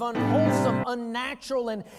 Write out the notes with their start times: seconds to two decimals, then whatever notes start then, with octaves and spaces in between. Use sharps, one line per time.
0.15 A2 G3 B3 D4
0.45 C3 G3 C4 E4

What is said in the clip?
unwholesome, unnatural, and